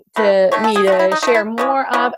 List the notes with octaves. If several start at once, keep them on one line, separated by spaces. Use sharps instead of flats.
D#3 A3 B4
D#3 A3 C#5
A4
G#4
D#3 F#4
A3
E4
D#4
D#3 A3 D#4
E4
C#3 E3 G#3
C#3 E3 G#3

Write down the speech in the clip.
to me to share more of?